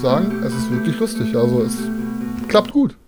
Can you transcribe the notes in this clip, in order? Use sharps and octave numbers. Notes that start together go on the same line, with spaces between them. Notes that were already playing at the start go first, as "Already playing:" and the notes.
Already playing: B2
A3 E4
A3 G4
A3 B4
A3 G4
A3
A3
A3
B2
A3 G4
B2
B2
B2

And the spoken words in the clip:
sagen, es ist wirklich lustig. Also es klappt gut.